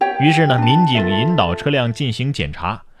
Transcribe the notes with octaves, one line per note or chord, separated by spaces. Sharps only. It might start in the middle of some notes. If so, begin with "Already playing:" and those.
G4 C#5 G5
D4 A5
F4 A4 E5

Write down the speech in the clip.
于是呢，民警引导车辆进行检查，